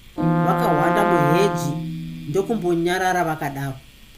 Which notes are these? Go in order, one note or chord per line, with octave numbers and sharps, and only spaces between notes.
E3 F3 B3 D#4